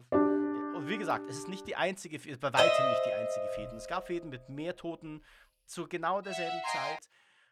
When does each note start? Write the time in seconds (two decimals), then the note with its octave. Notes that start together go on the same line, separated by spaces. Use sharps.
0.12 D4 G4 D5
2.57 C5 D#5 E5
6.26 E5 F#5
6.63 D#5 F5 G5 G#5 A#5 C6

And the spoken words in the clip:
äh, wie gesagt, es ist nicht die einzige, bei weitem nicht die einzige Fäden. Es gab Fäden mit mehr Toten zu genau derselben Zeit.